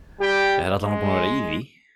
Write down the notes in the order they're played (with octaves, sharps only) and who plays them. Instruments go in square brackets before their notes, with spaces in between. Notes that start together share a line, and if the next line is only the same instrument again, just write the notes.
[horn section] G3 G4 G5
G#3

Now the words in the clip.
ég er allan búin að vera í því